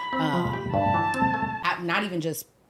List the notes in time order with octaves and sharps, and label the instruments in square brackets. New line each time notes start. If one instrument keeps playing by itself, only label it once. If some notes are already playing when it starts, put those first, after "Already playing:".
Already playing: [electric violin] B5
[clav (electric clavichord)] C4
F3
G4
[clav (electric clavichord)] G2 [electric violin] A5
[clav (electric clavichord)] E3
C4
A3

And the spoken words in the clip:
um, not even just